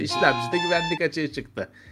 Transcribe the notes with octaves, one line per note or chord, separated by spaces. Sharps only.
F4 G#5
A5 A6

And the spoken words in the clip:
İşlemcide güvenlik açığı çıktı.